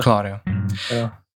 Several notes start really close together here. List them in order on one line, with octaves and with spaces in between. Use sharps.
F#3 G2 A#2